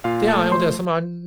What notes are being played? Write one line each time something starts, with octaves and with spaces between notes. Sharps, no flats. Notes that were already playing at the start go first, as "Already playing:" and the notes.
A#2 F4 F5
A3 A4 A5
F3 C5 C6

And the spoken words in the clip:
det er jo det som er